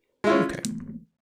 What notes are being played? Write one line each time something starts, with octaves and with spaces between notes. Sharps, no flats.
G#3 C#4 E4 F4